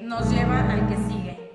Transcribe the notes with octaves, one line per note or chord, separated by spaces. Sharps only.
B1 A2 D#3 G#3 A3